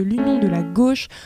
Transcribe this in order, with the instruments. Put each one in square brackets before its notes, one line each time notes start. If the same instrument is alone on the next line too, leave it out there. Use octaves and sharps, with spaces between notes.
[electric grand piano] A3 C#4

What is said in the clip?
l'Union de la gauche,